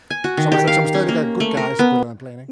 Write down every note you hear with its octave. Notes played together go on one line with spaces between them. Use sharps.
G#5
F#4
D#3
G4
F5
C#4
A#3
A3
A#4
B3